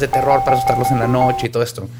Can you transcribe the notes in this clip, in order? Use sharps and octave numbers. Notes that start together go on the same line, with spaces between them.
G5
G5
G5
G5
G5
F#4
G5